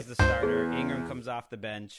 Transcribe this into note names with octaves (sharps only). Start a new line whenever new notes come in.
C#2 G2 C5
E2 G#4